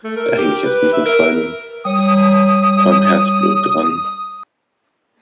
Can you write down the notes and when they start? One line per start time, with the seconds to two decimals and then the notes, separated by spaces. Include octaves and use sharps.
0.04 A3
0.17 A#4
0.38 G4
0.65 B4
0.93 E5
1.05 A#4
1.85 G3 C#5 D#6